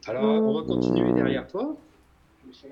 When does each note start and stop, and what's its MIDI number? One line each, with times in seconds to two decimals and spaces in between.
0.20 0.59 57
0.65 1.40 35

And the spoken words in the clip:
Alors on va continuer derrière toi.